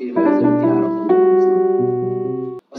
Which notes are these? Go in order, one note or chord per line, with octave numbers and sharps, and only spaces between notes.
G3 E4
D4
B2 D4
G3 E4
G3
G3 F#4
G3
G3
B2
G3
C3